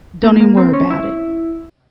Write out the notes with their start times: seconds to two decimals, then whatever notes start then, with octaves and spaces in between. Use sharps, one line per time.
0.24 A#3
0.40 A#3
0.57 C4
0.73 C#4
0.90 E4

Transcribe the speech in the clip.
Don't even worry about it.